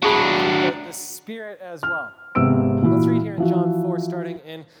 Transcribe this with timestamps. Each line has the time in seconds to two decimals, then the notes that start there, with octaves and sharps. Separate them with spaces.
0.02 F#3 D4 F#4 G#4 B5
1.83 F6
2.35 G#1 C3 B3 C4 E6 D7
2.82 A#2 E3 E4 F#4
3.38 E3 F3 F#4